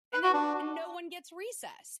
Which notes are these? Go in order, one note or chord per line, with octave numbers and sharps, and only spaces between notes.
B4
F#4
D4